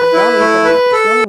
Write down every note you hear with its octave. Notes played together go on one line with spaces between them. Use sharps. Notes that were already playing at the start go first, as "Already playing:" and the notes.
Already playing: B4
E4
A3
B4
A4